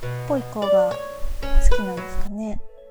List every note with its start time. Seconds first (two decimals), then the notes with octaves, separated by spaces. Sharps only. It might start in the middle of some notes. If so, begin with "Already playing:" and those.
0.03 B2
0.62 D5
0.91 C#5
1.43 C#4
1.71 B4
1.97 F#3